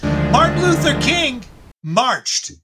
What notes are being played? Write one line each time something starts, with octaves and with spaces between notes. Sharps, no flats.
D2 D3 D#3 F3 G#3 D4